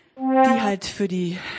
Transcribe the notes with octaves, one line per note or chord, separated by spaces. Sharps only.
C4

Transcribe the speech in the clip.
die halt für die